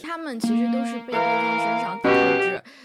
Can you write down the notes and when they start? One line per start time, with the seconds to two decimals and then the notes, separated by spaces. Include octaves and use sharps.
0.44 A#3
1.12 E3 A#4 F5
2.05 B2 C#4 G4